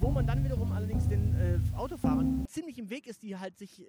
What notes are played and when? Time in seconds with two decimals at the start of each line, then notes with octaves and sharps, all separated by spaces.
0.02 F#1 C#2 A#2 C#3
0.57 F#2
0.92 G1 E2 A2 B3
2.04 C#2 D#3 A#3 C4